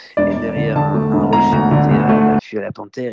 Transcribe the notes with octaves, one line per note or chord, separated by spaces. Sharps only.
E1 D5
E1
D3
D3 A5
A3
E1
E1 A#5
D2
D3
D2
A3